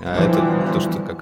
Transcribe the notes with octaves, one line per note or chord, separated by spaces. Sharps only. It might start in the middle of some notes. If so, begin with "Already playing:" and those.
B2 D3 E3 F3 G3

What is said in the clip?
а это то, что как